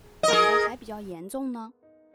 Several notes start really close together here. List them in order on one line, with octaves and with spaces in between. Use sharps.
D#5 A#4 G#4